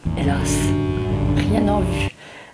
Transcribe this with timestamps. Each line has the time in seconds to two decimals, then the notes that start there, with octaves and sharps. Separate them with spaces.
0.05 A1 E2
0.23 A1 F#2
0.41 D3
0.58 G2
0.76 A1
0.94 A1
1.10 G2 D3
1.23 F#2
1.29 G2
1.36 E2
1.46 F#2 D4
1.65 C2
1.82 G2 G3